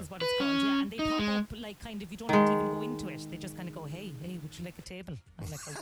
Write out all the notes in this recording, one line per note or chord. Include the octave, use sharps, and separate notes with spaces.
B4
C#4
D#4
G#3
D#3 G#3